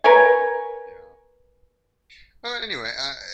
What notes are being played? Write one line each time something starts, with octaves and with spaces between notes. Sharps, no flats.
A#4 B4 C#5 G#5